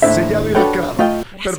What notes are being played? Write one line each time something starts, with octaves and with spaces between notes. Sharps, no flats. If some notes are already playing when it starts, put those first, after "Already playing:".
D#2 A2 D4 E4 C5 E5
D4 F#4 A4 B4 C#5 G5
A3 F4 D#5 G5